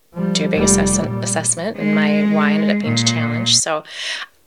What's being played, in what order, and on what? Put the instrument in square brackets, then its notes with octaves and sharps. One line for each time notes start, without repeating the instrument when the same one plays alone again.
[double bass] F3 G3
F1 G3
A#2 G3
[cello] G#3
A#2